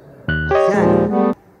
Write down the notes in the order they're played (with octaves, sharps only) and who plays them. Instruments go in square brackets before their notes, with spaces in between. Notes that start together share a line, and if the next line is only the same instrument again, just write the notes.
[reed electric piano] D#2 F#6
[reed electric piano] G4 D#5 [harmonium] C#5
[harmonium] D#2 A#2 F3 [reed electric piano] G#3
[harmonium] G3 A3 B3